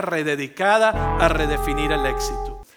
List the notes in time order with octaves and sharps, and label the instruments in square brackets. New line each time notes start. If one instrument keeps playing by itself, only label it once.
[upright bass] F1 [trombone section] D3 E3
[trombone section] G4 G#4